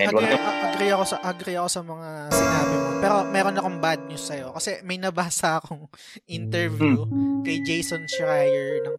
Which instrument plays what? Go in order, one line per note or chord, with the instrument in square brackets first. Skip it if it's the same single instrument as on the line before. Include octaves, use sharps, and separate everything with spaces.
[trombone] D4 [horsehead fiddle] E4 A#4 [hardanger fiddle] F4 G5
[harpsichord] E3 A#3 C#4
[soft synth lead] A2
C#4
B6
C5
A#4